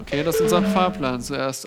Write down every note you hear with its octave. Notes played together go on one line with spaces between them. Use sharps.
C#5
B4
A4
G#3
G3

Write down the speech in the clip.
Okay, das ist unser Fahrplan. Zuerst